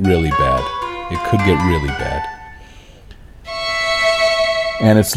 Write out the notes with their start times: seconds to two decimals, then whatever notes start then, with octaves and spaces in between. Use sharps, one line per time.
0.04 F#5
0.31 C#5
0.57 B4
0.82 F4
1.15 F4
1.39 D4
1.60 B5
1.88 F#5
1.99 A5
3.51 E5 C#6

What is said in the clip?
really bad. It could get really bad. And it's